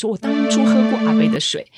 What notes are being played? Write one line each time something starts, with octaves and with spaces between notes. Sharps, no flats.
A3 D5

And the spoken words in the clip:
说我当初喝过阿北的水，